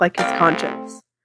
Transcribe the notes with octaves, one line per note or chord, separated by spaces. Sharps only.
C2 A3 C4 D5 F5 G5